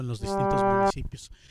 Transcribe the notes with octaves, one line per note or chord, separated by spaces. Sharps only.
G3